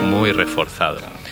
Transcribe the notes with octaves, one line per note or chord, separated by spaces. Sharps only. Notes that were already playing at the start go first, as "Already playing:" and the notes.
Already playing: A#3 D#4 A#4 D5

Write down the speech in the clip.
muy reforzado.